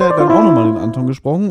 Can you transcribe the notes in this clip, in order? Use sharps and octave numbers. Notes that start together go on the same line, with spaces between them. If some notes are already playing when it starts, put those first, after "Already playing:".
C5
D5
F4
E4